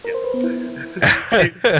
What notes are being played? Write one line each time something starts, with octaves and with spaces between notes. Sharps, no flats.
A#4
C5
B4
B3
E4